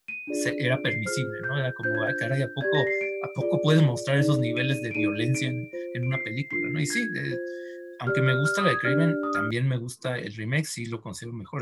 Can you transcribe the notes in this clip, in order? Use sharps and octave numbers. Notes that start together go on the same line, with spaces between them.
D#7
D4 F4 G#4 D5
D7
C7
F4 G#4 C5 F6
G6
D4 F4 C5 G6
G#6
G6
G4 D5 G#6
A#6
C7
D7
F4 G#4 D5
D#4 G#4 D5
D#7
D7
D#4 G#4 D5 D#7
D7
F4 C5
D7
C7
D4 F4 A#4 C7
G#6
F4 C5
G4 D5 F6
F6
F6
D#6
G#6
D4 G4 D5 F6
D#6
F6